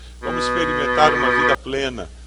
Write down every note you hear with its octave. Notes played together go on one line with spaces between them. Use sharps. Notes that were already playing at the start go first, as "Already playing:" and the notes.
B2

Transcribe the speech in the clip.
como experimentar uma vida plena,